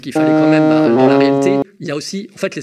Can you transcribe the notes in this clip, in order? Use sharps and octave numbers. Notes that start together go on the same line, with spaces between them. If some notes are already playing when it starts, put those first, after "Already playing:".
D#3
A#2
C3
C#3